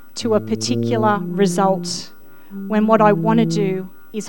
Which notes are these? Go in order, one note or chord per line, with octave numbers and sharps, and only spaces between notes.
A2
A#2
F3
G3
E3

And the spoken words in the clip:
to a particular result when what I want to do is